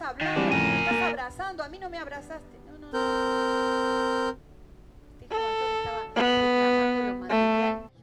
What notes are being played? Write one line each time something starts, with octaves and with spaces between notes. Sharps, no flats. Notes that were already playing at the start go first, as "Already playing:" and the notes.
D#3
E3 G3 G#3 C4 D4
F2 A2 C#3 A#4 G#5
A#3
C4 A#4 G6
A4
B3
A3